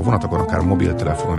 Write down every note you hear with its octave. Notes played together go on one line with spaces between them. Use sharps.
B3
A#3
A4
A3
C4
A#2
C#3
A4